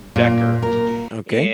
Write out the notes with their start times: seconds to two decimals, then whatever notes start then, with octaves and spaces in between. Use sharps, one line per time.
0.16 A#2
0.62 A#4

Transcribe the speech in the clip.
Decker. Okay.